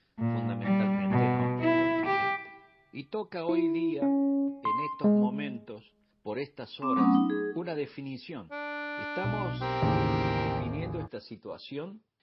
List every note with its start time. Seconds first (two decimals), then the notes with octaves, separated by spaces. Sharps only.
0.19 A#2
0.63 G3
1.11 B2
1.61 E4
2.06 G4
3.49 E4
4.02 C#4
4.65 C6
5.04 G#3
6.82 C4 D6
6.96 F#3 A3 B3 C#4 F#5 D#6
7.15 D#4
7.30 G#4
8.52 D4
9.24 B1
9.62 C4 G4 A#4
9.82 A1 D#2 C#3